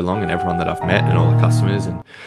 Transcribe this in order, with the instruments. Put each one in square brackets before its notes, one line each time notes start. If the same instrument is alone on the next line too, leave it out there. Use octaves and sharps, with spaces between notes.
[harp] G4 F#5
[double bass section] A#2 D#3 A#3 [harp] E5 G#5 A#5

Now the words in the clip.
long, and everyone that I've met, and all the customers, and